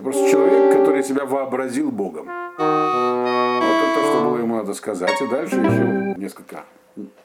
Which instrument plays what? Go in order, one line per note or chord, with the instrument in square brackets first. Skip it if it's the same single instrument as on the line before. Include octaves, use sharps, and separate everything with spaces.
[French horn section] C#4 D4 G4
[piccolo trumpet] F4
[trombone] D#3 [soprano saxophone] F#4 [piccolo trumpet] D#6
[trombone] B2
[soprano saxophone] D#5 [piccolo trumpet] C#6
[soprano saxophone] E4
[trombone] D3
[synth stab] C#5 A#5 C#6
[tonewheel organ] G3 G5 [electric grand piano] C4
[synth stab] A#2 E4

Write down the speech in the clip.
просто человек, который себя вообразил Богом. Вот это то, что было ему надо сказать. И дальше еще несколько